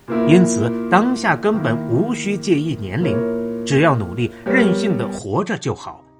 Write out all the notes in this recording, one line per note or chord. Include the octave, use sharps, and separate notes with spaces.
A#2 A#3 E4
D#3 A#3 E4
A#2 A#3 E4 A#4 C#5
G3 B3 G4 A#4 C#5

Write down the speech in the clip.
因此当下根本无需介意年龄，只要努力任性的活着就好。